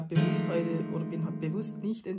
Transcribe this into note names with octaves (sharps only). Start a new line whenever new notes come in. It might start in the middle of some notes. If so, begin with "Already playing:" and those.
D#3 F3 G#3 A3 D#4 E5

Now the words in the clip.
bewusst heute oder bin bewusst nicht in